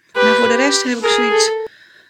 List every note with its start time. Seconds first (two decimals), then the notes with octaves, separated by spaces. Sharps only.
0.17 G4 B4
0.45 G4
1.03 G#4 A#4
1.31 A4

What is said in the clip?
Maar voor de rest heb ik zoiets.